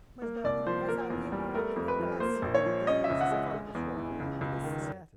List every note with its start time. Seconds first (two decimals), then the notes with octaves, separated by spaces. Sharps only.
0.22 A#3
0.44 C2 D5
0.67 F3 C5
0.88 A#3 A#4
1.10 E2
1.32 G3
1.54 A3 A#4
1.76 F2
1.88 B4
1.99 F3
2.20 A#3 C5
2.42 A#1
2.55 C#5
2.66 F3
2.87 C#4 D#5
3.04 E5
3.10 C#2
3.21 F#5
3.31 G#3
3.53 G#3
3.75 E2
3.97 E3
4.20 C#2
4.41 C#2
4.64 D#3